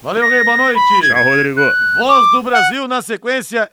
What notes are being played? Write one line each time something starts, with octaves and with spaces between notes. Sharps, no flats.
A#6
B5
G#6
G#6
F#6
D6
F#5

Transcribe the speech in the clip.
Valeu, Rei. Boa noite. Tchau, Rodrigo. Voz do Brasil na sequência.